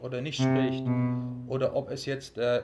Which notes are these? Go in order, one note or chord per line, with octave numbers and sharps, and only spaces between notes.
C3
B2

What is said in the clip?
oder nicht spricht, oder ob es jetzt, äh,